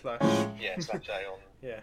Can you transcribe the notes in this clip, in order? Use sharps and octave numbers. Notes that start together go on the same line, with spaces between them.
A2 F3 G#3 C#4